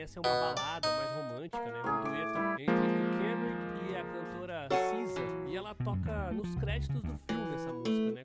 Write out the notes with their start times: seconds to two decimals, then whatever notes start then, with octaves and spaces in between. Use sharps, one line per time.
0.24 B2
0.57 D5
0.83 D#4
1.53 A#3
1.84 A2 G#4
2.05 D6
2.35 G3 E4
2.68 F3 G#3 A#3
4.70 F#3 A4 F5 F#5 G#5 C#6
5.16 E3
5.80 B2
5.93 F#2
6.05 D#2
6.18 D2
6.31 A3
6.44 F3
6.56 C2
6.69 C#2
6.89 C#3
7.04 D2
7.29 E3
7.85 A3